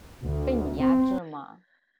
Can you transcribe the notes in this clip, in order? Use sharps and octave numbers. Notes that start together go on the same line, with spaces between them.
D2
C4